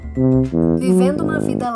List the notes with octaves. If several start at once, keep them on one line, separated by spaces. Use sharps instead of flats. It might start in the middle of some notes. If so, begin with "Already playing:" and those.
C3
E2
F#3
G#1